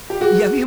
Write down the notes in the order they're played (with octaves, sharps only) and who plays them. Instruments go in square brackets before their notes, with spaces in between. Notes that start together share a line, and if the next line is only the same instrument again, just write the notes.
[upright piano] G4
[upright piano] F#4 [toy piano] G#4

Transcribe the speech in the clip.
Y había